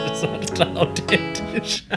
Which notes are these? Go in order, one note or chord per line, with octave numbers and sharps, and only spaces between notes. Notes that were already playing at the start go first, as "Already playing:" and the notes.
Already playing: E3 A3 C#4
G2
F#2
C#3
E3 E4
G#3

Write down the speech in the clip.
Das war total authentisch.